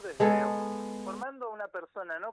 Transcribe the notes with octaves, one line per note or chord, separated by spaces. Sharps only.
G#3 B3 A4